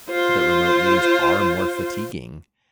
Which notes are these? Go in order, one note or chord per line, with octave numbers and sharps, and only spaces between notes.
F4 C5